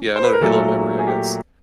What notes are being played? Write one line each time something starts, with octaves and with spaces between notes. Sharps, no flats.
C5
B4
A#4
A#2 F#3 A3 A4
G#4
G4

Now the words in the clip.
yeah another halo memory i guess